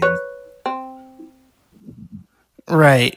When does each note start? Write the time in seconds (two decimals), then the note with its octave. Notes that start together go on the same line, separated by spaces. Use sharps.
0.02 B4 C#5
0.66 C4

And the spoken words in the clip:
You know? Right.